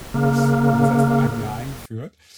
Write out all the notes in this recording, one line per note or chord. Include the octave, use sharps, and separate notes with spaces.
C#3 A#3